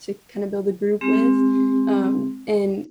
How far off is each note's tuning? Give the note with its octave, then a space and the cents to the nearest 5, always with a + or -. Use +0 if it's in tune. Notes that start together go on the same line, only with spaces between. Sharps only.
G#3 +0 C4 +0 G4 +35